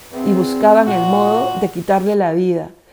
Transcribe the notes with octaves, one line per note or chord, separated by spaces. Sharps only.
E2 C4
A#2 F#4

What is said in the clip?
y buscaban el modo de quitarle la vida,